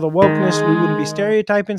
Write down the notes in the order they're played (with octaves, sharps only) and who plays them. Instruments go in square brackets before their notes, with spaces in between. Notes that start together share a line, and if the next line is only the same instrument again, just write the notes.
[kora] D#3 [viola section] G#3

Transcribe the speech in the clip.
the wokeness we wouldn't be stereotyping